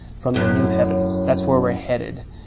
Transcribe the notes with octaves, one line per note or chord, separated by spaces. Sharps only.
F#2 A2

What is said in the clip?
from the new heavens. That's where we're headed